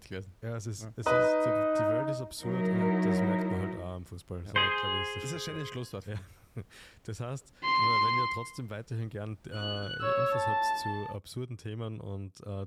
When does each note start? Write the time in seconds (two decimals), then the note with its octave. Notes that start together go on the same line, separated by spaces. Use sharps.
1.06 D#4 B4 D#5
2.41 F#3 D#4 E4 A#4
4.56 G#4 C5
7.64 C6
9.54 F#6
10.00 C#5 E6
10.34 A5